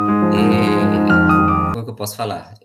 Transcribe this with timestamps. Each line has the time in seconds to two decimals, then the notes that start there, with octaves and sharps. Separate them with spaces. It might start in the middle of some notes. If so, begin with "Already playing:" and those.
Already playing: G#2 D#6
0.08 G#3
0.22 F3
0.37 G#2
0.51 G#2
0.67 G#3
0.80 G#3
0.95 G#2
1.09 F2 F6
1.25 D#3 D#6
1.39 F2
1.48 D6
1.54 G#3